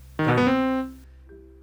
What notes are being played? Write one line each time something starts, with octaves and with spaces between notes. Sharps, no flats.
D#3
B2
B3
C4